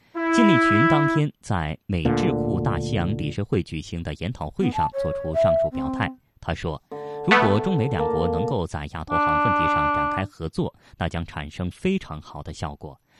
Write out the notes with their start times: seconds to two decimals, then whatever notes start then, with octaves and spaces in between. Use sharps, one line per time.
0.17 E4
2.05 D2 A#2 D3
4.59 B3
4.73 A5
4.93 C#5
5.32 E5
5.71 C4
6.91 D3
7.31 A3 B3 A5
7.98 A#3 A5
9.10 D4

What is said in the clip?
金立群当天在美智库大西洋理事会举行的研讨会上作出上述表态。他说：“如果中美两国能够在亚投行问题上展开合作，那将产生非常好的效果。